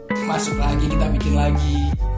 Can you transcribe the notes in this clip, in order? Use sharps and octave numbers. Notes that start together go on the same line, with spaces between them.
G#3 B4
A4
G#3 G#4
A4
D3
G#3 C#5
G#3
D3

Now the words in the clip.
masuk lagi kita bikin lagi.